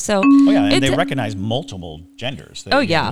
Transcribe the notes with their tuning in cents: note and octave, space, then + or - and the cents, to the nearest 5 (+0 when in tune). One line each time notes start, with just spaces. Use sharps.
C#4 +5